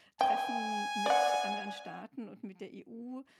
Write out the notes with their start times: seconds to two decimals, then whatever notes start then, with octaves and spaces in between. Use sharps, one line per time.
0.21 G5 G#5
1.06 D5 F#5